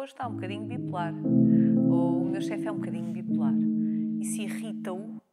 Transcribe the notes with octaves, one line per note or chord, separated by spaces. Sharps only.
A2 G#3 C#4 E4
D#3 G#3 D#4
C3 E3 A3 C4 E4
E3 C4 E4
D#3 G#3 C#4 E4
C3 F#3 A3
E3 A3 D#4